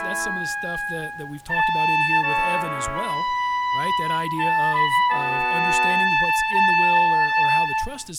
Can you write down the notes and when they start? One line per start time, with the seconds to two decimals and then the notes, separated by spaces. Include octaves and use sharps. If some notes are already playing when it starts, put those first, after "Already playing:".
Already playing: A3 E4 G#5
1.50 A5
2.22 A3 C#4 E4 A5
2.94 B5
4.38 A5
4.73 B5
5.09 B3 F#4 A5
6.53 A5